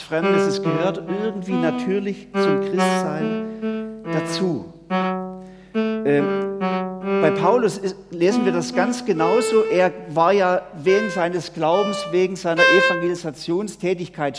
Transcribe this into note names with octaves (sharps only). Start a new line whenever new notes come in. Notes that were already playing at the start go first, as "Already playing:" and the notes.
G3
E3
F#3
B3
G3
F#3
A3
A3
E3
F#3
A3
G3
F#3
G3
B3
B3
A4
C5
D5
C5